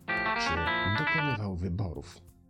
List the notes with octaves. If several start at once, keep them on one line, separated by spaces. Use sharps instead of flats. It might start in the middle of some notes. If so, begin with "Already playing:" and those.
A2 F3 G4
A3
A#3
C#4
D4
A#2 F3 E4
D4
E4
D4